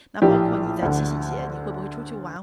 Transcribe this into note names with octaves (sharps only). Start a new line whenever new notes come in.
A#1 A2 G4
D2 D3